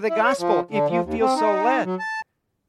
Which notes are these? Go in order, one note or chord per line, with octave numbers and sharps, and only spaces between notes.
E4
C#5
F3
D3
F3
D#2
C4
D#4
F#3
A5